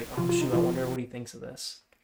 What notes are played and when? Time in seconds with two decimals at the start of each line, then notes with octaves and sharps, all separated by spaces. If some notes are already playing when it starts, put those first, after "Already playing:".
0.17 C3 F3 F4
0.29 F4
0.41 D#4
0.53 C3 F3 F4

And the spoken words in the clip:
like, oh shoot, I wonder what he thinks of this.